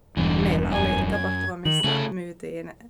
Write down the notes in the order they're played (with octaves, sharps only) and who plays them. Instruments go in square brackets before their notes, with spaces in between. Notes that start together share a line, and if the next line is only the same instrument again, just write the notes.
[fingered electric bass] E1 E2 G2 [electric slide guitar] D3 E3
[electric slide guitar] F#2 [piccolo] G#5
[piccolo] G#6
[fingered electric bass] D#3 [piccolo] F#7
[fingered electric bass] C#3 [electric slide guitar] A3 F4 A4